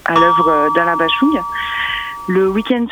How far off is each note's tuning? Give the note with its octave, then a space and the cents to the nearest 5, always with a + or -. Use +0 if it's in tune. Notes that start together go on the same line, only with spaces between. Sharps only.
A#5 +0 D6 -35